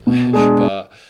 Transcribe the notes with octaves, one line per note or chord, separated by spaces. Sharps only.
B2
G#3 D4 G#4